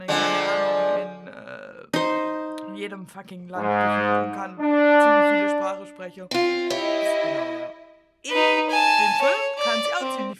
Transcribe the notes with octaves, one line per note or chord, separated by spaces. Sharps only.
D3 F3 G#3
D#4 C5
G#2
D4
C4 F4
E4 G4 C#5 D#5
D#4 B4
G#5 A5
C#5
D5
C4